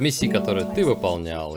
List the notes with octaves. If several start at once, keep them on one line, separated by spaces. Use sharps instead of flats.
G3 A3 F#4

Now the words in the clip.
миссий, которые ты выполнял,